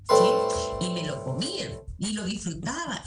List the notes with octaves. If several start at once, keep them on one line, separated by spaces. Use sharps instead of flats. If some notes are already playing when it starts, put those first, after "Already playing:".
A2 G3 A3 C4 B4 C6